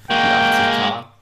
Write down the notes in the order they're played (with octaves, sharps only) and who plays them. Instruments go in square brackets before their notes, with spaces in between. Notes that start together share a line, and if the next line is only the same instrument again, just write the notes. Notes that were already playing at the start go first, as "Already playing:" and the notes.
[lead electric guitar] G#3 F#4 [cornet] A#3 [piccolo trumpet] G5